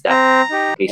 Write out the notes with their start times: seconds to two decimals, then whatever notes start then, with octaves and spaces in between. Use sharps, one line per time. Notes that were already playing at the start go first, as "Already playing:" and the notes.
0.09 C4 A#5
0.50 D#4 G4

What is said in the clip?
that. Replace